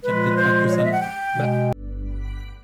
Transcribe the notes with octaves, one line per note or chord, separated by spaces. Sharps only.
A#2 F3 G#3 B4
C5
C#5
D#5
E5
F#5
G5
B2 G#3